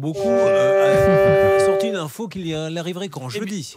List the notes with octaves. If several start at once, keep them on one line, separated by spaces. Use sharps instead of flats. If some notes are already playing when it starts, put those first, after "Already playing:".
G4 D5